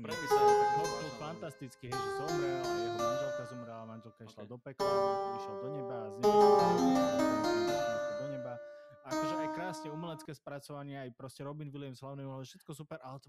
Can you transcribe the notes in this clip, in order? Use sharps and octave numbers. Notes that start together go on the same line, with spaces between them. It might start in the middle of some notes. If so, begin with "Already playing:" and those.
B4
G#4
C5
C5
G4
F4
F4
D4
G3
G#3
G3
F3
C4
D4
D#4
F4
D4
D#4